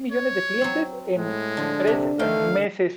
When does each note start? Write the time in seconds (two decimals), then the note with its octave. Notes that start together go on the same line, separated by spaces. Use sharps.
0.11 C#5
0.62 F#3 C4
1.16 A2 G#3
1.57 D3 F3
1.87 C3 D4
2.19 D3 D#3 A3 F5 G5